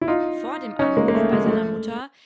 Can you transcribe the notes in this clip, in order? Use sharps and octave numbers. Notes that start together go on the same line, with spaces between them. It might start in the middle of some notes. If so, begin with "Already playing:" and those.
E4
D#4 F4
C#4 D#4
G#3 A#3
A#3
A3
G#3
G#3
A3